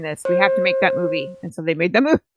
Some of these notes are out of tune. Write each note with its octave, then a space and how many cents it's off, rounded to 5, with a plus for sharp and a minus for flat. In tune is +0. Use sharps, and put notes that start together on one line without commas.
C5 +30